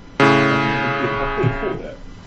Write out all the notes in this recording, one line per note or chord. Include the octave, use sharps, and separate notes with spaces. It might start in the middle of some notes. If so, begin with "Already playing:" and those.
A2 C#3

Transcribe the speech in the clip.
但是人们对它背后的，